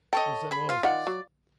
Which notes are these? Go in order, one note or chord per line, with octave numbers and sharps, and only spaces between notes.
A4 C#5 D#5 G5
G#4 B5
F4 F5
D#3 F4 D5 F#5
F#3